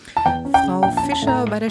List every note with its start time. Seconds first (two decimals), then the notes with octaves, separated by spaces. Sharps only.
0.17 A5
0.25 E2 G5
0.45 C#4
0.54 G5
0.63 C#3
0.83 A#1 G5
0.97 A5
1.02 C#4
1.12 A5
1.22 A2 A#5